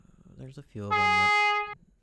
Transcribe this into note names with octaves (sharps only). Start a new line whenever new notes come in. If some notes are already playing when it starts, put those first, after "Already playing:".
G#4